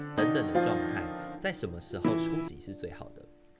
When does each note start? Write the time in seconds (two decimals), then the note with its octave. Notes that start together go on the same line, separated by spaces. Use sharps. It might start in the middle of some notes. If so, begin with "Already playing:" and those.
Already playing: D3 D4
0.17 D#3 D#4
0.55 F3 F4
2.04 E3 E4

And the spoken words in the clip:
等等的状态，在什么时候出击是最好的。